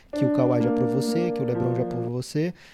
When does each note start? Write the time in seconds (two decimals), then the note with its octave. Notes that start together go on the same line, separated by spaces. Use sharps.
0.13 D4
0.60 A#3
1.07 A#3
1.54 F3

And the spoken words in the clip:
Que o Kawhi já provou você, que o LeBron já provou você.